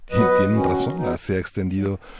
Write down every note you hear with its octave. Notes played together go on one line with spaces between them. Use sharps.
F#3 B3 B4 D#5
D#3 C#4 F#4
F#3 B3 D#4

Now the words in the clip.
tienen razón, se ha extendido